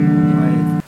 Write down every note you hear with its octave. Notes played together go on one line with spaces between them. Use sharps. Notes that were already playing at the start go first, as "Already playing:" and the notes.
Already playing: D3 E3 G3 A#3 D4